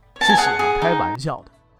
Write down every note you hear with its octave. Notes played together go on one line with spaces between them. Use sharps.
C#5
A5
G#5
G#4 F#5
G#4
D#4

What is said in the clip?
是喜欢开玩笑的，